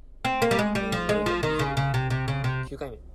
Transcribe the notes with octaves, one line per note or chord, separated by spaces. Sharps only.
C4
A#3
G3
G#3
G3
F3
G#3
F3
D#3
C#3
C#3
C3
C3
C#3
C3